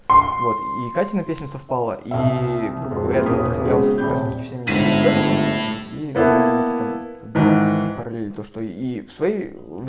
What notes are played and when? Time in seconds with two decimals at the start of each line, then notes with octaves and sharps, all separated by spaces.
0.10 C6
2.11 C2 E5
2.91 F2 G#2
3.11 G3 A#3 C4 E4 F4 G#4
3.26 E1 A1 A#4 D#6 B6
3.65 C#3 F#3 G#3 B3 C4
3.98 D#1 A2 C3 D5 B5 G6
4.67 G1 G#2 A3 E4 B6 D#7
6.15 A#3 B3 E4 A4
7.35 G#2 D#3 E3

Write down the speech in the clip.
Мгм. Вот, и Катина песня совпала, и, грубо говоря, там вдохновлялся как раз-таки всеми этими историями, и, ну, можно найти там, как бы, какие-то параллели, то, что и в своей, в